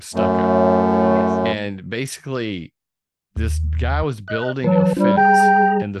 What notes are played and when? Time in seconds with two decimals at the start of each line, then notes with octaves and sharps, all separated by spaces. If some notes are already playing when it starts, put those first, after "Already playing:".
0.14 F#2 A2 A3
3.36 D#2
4.28 D#5 F#6
4.64 E3 F#3 B4 A5
4.97 G3 D4 F4 C5
5.17 G3 G#4 G5 A#5